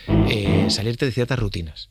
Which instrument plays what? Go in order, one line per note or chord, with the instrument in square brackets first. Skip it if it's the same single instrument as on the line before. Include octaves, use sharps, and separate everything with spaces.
[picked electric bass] G#1 G#2 E3
F#2 E3 A3